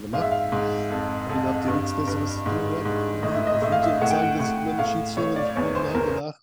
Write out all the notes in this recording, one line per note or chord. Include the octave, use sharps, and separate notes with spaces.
G#2 F5
E5
F5
G#2
F2
F2
G2
G2
G#2
G#2
A2 D#5
E5
D#5
A2 E5
F5
E5
A2 F#5
G5
F#5
A2
A2 F5
A2 C#5
D5
E2 C#5
C5
E2 A#4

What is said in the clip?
gemacht. Da habt ihr nichts Besseres zu tun gehabt, wie auf Video zu zeigen, dass ich immer einen Schiedsrichter, wenn ich mir halt danach